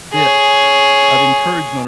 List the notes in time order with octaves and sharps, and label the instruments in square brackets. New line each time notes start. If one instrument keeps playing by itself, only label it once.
[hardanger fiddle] G#4 C#5